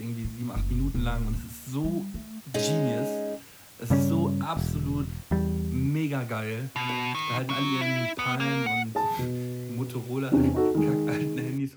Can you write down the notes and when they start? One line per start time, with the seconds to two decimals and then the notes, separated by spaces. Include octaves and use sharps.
0.24 A2
0.56 F#1
0.94 D1
1.35 A#3
1.84 G3
2.14 A3
2.54 G#3 C#4 D#4
3.90 G2 C#3 G3 C#4
4.57 E1
5.31 E2 G3
6.76 B2
7.15 D#3
7.50 F#3
7.81 E4
8.19 B3
8.40 A#3
8.66 F#5
8.95 G#4 A5
9.19 B2
10.32 E2 C3 C#4 D4
10.54 D#4 F#4 A4
10.75 D#3 G#3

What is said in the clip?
irgendwie sieben, acht Minuten lang und es ist so genius. Es ist so absolut mega geil. Da halten alle ihren Palm und Motorola kack alten Handys